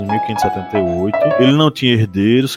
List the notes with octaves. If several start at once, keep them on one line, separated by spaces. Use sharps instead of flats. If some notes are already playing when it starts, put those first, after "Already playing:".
Already playing: E5
G#5
G#5
F#5
E5
E5
D5
C#5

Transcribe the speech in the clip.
em 1578. Ele não tinha herdeiros.